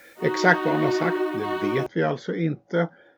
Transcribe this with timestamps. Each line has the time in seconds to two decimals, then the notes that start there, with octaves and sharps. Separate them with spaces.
0.19 D#4 F#4
1.40 D#4 F#4